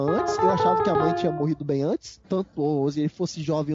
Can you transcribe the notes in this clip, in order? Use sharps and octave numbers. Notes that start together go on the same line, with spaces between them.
G#4
F4
G#4
A4
B4
A4
G#4
G#4
F4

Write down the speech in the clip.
antes. Eu achava que a mãe tinha morrido bem antes, tanto ou se ele fosse jovem